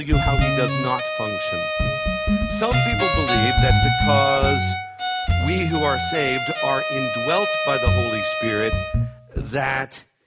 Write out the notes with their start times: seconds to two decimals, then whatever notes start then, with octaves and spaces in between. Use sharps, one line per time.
0.12 C#3 F5
0.26 C3
0.38 C#3 D#5
0.70 C#5
0.99 D#5
1.80 D#3
1.85 C#3
2.06 F#3
2.27 G#3
2.41 A#3
2.50 G#3
2.71 C3 F5
2.92 G#2
2.99 C#5
3.14 F#2
3.28 F#5
3.34 G#2
3.57 A#2
3.69 G#2
3.82 A#2
4.00 G#2
4.42 F#2 F#5
5.00 F#5
5.28 F2 F5
5.72 F#5
6.15 F5
6.57 D#5
7.86 F#2
8.72 F#2
8.94 A#2
9.36 C#3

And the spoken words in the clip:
you how he does not function. Some people believe that because we who are saved are indwelt by the Holy Spirit, that